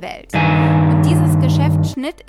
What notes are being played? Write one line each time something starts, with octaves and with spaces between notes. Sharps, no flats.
G2 D#3 G#5